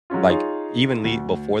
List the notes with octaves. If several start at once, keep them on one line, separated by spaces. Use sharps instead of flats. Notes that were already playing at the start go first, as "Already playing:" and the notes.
F#3 G#3 C#4 F4
D#4 F4 G#4 C#5 F5
D2